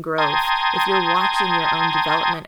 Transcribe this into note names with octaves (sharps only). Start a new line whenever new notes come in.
G5 A5 A#5 C6 D#6 G#6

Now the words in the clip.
growth, if you're watching your own development